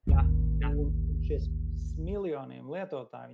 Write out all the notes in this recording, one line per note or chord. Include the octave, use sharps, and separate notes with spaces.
A1 D#2